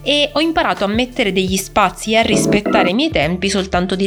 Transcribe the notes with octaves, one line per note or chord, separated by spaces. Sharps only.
D#3 G3 A3 C#4 E4
G3 B3 D#4 E4 E5 F5